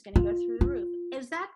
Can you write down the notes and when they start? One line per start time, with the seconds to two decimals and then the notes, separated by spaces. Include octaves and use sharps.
0.16 F4
0.61 F4